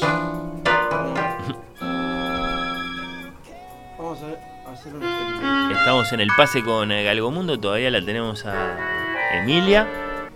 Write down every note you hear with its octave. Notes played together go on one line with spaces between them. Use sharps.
E3 F3 D4
F3 A#3 F4 B4 D5 F5
E3
F4 G4
D#2 F3 A#3 C4 D6 E6 G#6
F4
C#4
F5
B5 D6 F#6 G#6 C#7
G3 E4 F#4 A4 C#5
E4 F#4
C5 D5 G5 G#5 A#5 B5
F4 G4 A#4
D#2 G3 D4 G4 A4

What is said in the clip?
Bueno, a ver. Vamos a ver- hacer un experimento. Estamos en el pase con eh, Galgomundo, todavía la tenemos a Emilia.